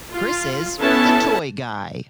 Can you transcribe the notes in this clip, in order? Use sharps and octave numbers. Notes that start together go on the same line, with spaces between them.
F4
B3 C#4 E4 A4 A5